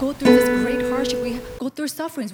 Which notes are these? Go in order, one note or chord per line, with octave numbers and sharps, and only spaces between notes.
B3 A4 B4